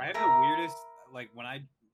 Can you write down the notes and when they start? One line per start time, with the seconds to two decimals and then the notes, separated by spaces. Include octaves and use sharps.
0.14 A#4 E5 A#5 B5